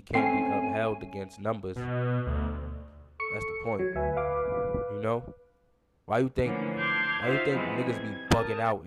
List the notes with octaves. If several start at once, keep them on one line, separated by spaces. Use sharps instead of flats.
A3 C4 C#4 G#5 C7
B2
D2
A4 C#6 C#7
F#3 G#6
D2 B4 E5 G#5
F5 D6
D3 E3 F3 A3 A#3 C#4
A5 C6 D6 F6 G6 G#6
D#4 F4 F#4 C5 E5 F5
C3 E3 F3 G3 G#3 B3
G#6
A#4 A5 D#6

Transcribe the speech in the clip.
can't be upheld against numbers that's the point. You know? Why you think why you think niggas be bugging out